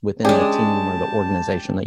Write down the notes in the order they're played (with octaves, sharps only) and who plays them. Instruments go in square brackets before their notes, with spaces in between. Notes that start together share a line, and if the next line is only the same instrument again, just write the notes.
[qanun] G#3 G#4 [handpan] C#4 D4 [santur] G4 [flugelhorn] A5